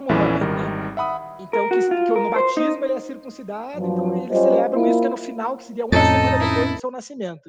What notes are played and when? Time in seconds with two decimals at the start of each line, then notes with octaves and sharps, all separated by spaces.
0.09 A#1 E2 E3 C#4 E4 A4
0.41 G#1 D#3 G3 A#4
0.97 E5 F#5 B5 D#6
1.53 A#4
1.71 F#4
1.91 F4
2.16 A#4
2.36 C5
2.57 D#4
3.76 G2 F3 F#3
4.30 F#3 G3 C#4 F4 C5 D#5
4.73 A#3 E4 F4
5.92 F2 A2 C#4 D#4 A4 D#5 A6
6.40 E4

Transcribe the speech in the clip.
Muhammad, né? Então, que, que no batismo ele é circuncidado, então eles celebram isso, que é no final, que seria uma semana depois do seu nascimento.